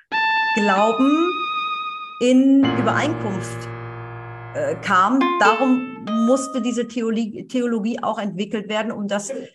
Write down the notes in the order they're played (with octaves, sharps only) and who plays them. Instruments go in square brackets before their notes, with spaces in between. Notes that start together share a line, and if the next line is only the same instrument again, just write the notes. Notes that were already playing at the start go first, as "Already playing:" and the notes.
[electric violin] A5
D#6
[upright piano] A1 A#2 C7 F#7
[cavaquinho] F4
A4
D#5